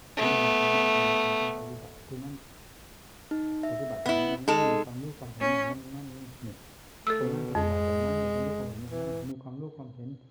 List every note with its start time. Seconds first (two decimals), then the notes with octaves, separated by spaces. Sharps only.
0.16 A3 B3
3.31 D#4
3.63 E5
4.06 B3 E4
4.48 G#3 D#4 A4
5.40 C#4
7.07 A3 A4 E6
7.21 B2
7.55 F2 G#3
8.90 E3